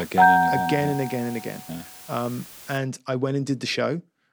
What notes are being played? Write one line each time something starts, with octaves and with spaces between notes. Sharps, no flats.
F#5 A#5 G6